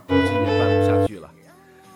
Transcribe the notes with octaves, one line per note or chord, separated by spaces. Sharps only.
F#2 B4
F#2
G2
A4